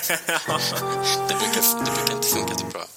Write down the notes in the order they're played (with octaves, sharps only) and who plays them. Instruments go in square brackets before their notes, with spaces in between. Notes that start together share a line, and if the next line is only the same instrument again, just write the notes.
[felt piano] F1 A#6 [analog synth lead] A6
[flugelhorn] G4 [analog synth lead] D6
[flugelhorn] A#3 [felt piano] A5
[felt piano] D#2 C3 [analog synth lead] G#4
[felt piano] F#2 A#2 E3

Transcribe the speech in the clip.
det, brukar, det brukar inte funka så bra